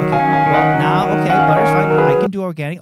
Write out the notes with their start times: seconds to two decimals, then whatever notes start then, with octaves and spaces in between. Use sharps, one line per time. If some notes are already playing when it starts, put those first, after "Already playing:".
Already playing: D#3 F#3
0.12 F5 G#5
0.20 C#4
0.33 F5 G#5
0.46 D#3
0.54 D#5 F#5
0.74 F#3
1.02 D#3
1.29 C#4 F#5
1.39 F5
1.48 D#5
1.56 D#3 A#4 C#5
1.84 F#3
1.90 A#4
1.98 G#4 B4